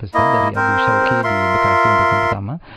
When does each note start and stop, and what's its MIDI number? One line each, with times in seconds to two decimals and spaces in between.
0.14 0.48 58
0.14 0.48 64
0.14 0.48 75
0.56 1.21 60
0.56 1.21 70
0.56 1.21 72
1.24 2.32 65
1.24 2.32 70
1.24 2.32 76
1.24 2.32 84